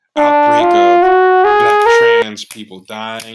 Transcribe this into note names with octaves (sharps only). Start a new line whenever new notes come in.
D4
F4
F#4
G#4
A#4